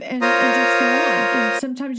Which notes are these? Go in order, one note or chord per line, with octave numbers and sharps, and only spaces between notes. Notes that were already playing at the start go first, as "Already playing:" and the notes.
F4 A#4 C5 C#5 A#5 D#6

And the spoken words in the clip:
and and just go on. And sometimes